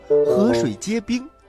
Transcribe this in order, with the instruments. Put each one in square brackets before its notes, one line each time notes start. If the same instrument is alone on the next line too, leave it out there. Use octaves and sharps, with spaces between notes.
[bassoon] D3
D3
B2
A#2